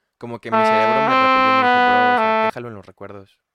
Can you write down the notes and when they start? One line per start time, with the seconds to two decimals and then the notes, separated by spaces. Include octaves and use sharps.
0.53 A3
1.08 C4
1.62 B3
2.18 A3